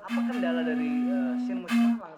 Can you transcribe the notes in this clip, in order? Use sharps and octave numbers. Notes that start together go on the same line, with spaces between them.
A#3
B3
A#3